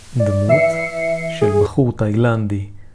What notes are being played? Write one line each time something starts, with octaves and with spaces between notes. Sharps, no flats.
D5
E3 E5 C7 C#7
G#4